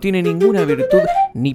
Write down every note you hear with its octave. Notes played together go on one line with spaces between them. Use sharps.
G#4
G4
G#4
A#4
C5
D5
D#5
F5
G5